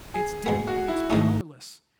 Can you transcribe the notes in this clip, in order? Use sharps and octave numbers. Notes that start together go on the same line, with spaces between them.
G#4
B2 G#3 B3 G#4
F#4
E4
G#2 D#3 A3 C#4 D#4